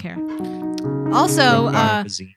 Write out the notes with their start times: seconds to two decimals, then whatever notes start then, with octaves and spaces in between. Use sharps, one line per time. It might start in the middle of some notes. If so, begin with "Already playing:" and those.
0.16 D#4
0.40 F#3
0.62 D#4
0.84 C#3
1.06 D#4
1.28 C#3
1.51 C#3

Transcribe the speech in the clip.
care. Also, uh,